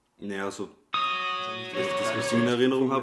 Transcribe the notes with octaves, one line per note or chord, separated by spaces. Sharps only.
F#4 C#5 D#6
D3 F#3 C#5